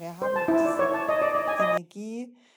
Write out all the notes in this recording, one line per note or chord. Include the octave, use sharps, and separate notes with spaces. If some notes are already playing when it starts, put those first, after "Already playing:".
C5
A5
E4
D5
C#5
A5
D#5
D5
D#5
G#5
D#5